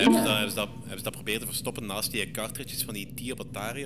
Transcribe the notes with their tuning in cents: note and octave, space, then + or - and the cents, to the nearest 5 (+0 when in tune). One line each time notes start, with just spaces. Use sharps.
A#3 -45